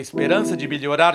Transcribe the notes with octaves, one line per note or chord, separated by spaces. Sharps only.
E3 G3 B3 E4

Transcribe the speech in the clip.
esperança de melhorar